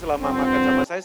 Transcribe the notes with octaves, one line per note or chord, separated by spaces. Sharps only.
G2 D3 F3 C4